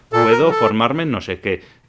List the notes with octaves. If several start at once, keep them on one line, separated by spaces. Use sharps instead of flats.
A#2 A4
A#4
F#3
A4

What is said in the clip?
Puedo formarme en no sé qué.